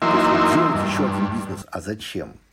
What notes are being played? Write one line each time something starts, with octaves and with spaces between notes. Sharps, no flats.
E3 F#3 A#3 D#4 E5 C6
G2